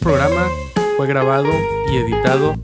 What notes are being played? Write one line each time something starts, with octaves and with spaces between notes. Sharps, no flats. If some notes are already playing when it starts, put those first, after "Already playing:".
C#5
C5
G#4
G#4
A#4
G#4
G4